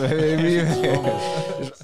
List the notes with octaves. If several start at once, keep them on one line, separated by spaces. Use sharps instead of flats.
D#5
C2 F#4
E3 C#5 G#5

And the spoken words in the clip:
Oui, mais